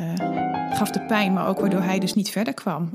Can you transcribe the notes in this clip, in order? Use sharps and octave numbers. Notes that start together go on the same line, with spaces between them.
E3 G3 C4 D#4 F5
F#5
G#5
G5
F3 A3 D4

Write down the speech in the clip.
gaf de pijn, maar ook waardoor hij dus niet verder kwam.